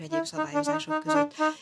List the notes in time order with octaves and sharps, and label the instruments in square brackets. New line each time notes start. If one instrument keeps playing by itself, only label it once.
[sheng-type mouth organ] E4
D#4
D4
D4
D#4
D#4
D#4
D4
D#4